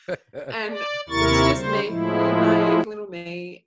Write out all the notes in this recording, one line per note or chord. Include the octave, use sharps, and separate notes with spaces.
D5
D#2 C3 E4 A#4 C#6 A6
C#3 G3 C5
A2 F3 G#3 E4